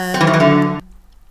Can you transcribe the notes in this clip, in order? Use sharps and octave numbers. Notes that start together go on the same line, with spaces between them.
C4
E3
D#3
E3
D3